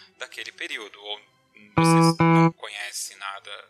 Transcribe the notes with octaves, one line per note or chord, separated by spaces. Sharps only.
E3
E3